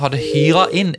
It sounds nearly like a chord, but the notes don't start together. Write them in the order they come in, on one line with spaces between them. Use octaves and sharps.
A#4 D#4 G#4 C5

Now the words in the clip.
hadde hyra inn